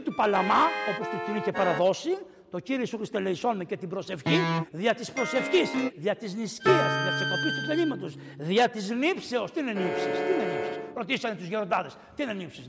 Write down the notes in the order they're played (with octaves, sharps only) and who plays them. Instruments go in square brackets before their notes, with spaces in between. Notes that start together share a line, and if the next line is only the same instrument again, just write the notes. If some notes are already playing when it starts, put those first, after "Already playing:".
[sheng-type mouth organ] D6
G#4 C5 D#5 G#5 C6
F4 A4
A3 C4 C#5 F#5 A#5
[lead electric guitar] E3
[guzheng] D#4 D#5 F5 [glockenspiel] C7
[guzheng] G#3 A#3 C#4
[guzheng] C3 B3 E5 [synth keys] C4
[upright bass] C#3 [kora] A4 D#5 [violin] G6
[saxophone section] G#2 D3 F#3 A3 D4 F4